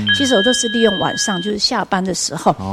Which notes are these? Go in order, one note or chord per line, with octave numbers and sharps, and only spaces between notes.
G#6 G7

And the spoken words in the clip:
其实我都是利用晚上，就是下班的时候。